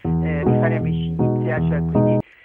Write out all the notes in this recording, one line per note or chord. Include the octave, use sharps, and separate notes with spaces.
E2
B2 G#3 D#4 F#4
E2
B2 G#3 D#4 F#4
E2
B2 G#3 D#4 F#4